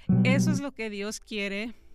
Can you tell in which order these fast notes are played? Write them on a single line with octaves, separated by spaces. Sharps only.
F#3 B2 G3